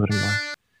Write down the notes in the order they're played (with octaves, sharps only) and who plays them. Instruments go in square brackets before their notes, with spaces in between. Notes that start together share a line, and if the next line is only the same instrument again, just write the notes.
[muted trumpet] D4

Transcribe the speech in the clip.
suurem vahe.